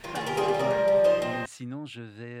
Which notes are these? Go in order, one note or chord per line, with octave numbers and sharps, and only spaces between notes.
D#3 F4
F4 G#4
D#3
G4 A#4
G3 F4 G#4
G4
G3
A#4 D5
F3
F3
D#4 C5 D#5
C4